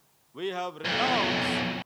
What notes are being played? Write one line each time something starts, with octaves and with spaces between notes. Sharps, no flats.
B1 F2